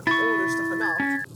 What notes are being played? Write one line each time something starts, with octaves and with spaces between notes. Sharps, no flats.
E4 C#6 A6
G#6 A6
C#4